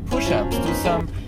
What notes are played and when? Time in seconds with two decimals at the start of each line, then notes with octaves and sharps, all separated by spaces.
0.11 C#4 E4
0.26 F3 F#3 C#4
0.52 A#3 C4 C#4
0.66 D#4 B4
0.84 G#3 A3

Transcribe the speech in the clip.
push ups, do some